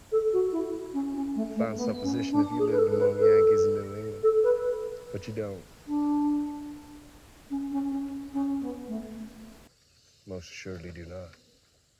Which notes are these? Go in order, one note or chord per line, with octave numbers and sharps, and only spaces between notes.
A4
F#4
E4
C#4
C#4
A3
A3
B3
C#4
D4
G#4
B4
A4
B4
A4
A4
B4
D4
C#4
C#4
C#4
C#4
B3
A3